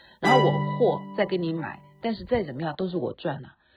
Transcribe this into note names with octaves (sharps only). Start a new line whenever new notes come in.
D3 G3 B5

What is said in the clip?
然后我货再跟你买，但是再怎么样都是我赚啊，